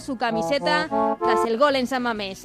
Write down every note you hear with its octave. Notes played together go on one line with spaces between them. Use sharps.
E3
F3
A3 C#4
F4 A4